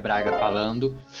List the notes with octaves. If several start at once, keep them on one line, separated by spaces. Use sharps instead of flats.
D#5
C5
A4
F5
D#5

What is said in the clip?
Braga falando